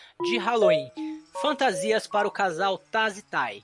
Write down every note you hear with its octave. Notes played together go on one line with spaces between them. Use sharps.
F4
A#4 D#5
D#4
C#5 A#5 C#6
C#5
A#5 C#6
A#4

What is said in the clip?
de Halloween. Fantasias para o casal Taz e Tai.